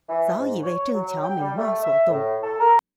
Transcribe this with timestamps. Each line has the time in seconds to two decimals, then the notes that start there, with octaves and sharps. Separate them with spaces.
0.09 E3
0.38 G#2
0.64 C#5
0.95 F#3
1.24 G5
1.40 G3
1.58 A3
1.84 E5
2.10 A2
2.44 A4
2.60 A#4